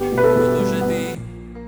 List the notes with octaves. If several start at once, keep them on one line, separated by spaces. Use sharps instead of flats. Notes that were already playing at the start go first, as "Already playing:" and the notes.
Already playing: B3 G4
B2
B4
A4
E2
G3
B3